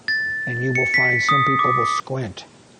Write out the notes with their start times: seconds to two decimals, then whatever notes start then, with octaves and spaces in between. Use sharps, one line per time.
0.08 A6
0.75 C#7
0.94 B6
1.29 D#6
1.59 D6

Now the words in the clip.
And you will find some people will squint.